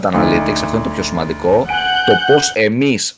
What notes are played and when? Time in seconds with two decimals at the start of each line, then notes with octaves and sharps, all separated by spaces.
0.14 D2 D#4
1.69 F#5 G#5 F#6 G6 D7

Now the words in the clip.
τα analytics, αυτό είναι το πιο σημαντικό, το πώς εμείς